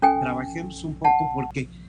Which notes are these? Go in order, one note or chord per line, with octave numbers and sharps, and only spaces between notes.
C#4 A4 G5 G#5
F#5 A5